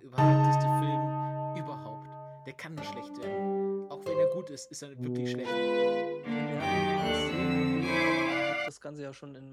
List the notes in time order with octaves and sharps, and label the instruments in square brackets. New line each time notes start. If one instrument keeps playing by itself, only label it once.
[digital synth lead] C#3 [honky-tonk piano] D#4 A5
[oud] D4
G3
C5
[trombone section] B2
[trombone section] G#3 B3 F4 [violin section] B4
[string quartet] D3 A#3 D4
F#2 D#3 D#4 G4 G5 D6
D#2 D4 A4 F#6
F2 D3 C4 A4 E6
E4 C5 C#5 G#5 D6
D5 F5 F#5